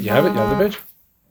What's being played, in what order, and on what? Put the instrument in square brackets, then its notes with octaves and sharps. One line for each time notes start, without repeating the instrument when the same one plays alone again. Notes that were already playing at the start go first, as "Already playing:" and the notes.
Already playing: [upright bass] G3
[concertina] G#3
G#3
[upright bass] G3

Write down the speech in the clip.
You have it? You have the page?